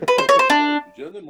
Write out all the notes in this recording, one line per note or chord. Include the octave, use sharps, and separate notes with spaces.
B4
C5
C#5
C5
D4